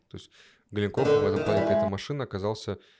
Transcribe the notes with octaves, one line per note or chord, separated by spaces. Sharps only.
D#3
D3
D#3
E3
G3
G#3